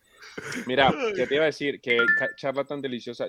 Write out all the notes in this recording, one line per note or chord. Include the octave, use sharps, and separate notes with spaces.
C7
F6
A6